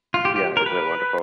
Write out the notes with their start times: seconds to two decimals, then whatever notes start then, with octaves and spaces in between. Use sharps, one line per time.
0.14 F4
0.25 G4
0.36 G4
0.57 A#4
0.66 B4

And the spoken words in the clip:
Yeah, isn't it wonderful?